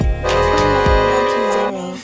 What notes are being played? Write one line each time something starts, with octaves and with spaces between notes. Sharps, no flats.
F#4 G#4 B4 C5 D5 D#5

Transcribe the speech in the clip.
Guess I'm care about tomorrow.